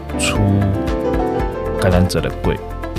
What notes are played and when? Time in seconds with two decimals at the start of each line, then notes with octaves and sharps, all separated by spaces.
0.13 C2 B3 D4
0.44 C3 E3
0.74 C2 C4 E4
0.89 A4 C5
1.04 C3 E3 G4 B4
1.19 F#4 A4
1.34 E1 G4 B4
1.54 A4 C5
1.65 D2 C3 E3
1.74 A4 C5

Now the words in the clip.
出感染者的柜，